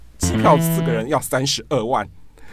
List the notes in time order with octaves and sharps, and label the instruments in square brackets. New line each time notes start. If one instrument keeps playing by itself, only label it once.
[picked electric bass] F2
A2
E3